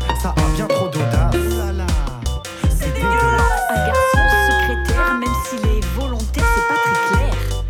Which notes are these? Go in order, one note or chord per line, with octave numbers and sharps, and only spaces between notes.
A#5
D#3
C#5
A#2
F4
A#4
F#5
C5
G#5
F4
C6
A#4